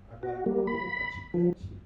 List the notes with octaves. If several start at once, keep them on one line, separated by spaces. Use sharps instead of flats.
F#4
G3 A#3
B5
F3